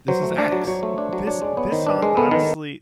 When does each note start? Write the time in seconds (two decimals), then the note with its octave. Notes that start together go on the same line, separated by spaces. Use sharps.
0.08 F#3 C5
0.23 A3
0.38 D4
0.52 F#3
0.67 F#3 C#5
0.83 A3
0.98 D4
1.13 F#3
1.27 D4 C#5
1.42 G#3 D5
1.57 B3 C#5
1.72 D#3 C5
1.87 D4 B4
2.02 G#3 A#4
2.17 B3 A4
2.31 D#3 A#4